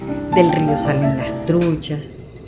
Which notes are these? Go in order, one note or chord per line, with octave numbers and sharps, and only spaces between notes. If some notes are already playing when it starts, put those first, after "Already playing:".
Already playing: C2 G3
D4
A#2 A5
G5
G3
F5
C2
D5
A3 E5
D5
C2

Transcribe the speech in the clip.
del río salen las truchas,